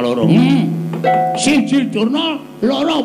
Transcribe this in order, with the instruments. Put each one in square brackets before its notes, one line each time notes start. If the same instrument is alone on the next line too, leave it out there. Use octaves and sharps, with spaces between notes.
[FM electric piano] E3
[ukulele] C5 E5 F#5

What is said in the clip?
loro. Hmm. Siji Durna, loro